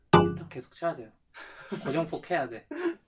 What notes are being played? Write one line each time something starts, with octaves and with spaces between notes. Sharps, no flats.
G1 F2 G#3 D6 F#6 E7